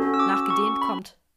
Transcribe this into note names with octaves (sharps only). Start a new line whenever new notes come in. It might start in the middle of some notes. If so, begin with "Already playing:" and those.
Already playing: C#4 F#4 A4
E6
D6
C#6
B5